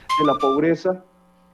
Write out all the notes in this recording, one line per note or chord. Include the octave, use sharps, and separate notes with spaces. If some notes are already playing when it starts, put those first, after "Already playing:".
C6
D6
D6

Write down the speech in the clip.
de la pobreza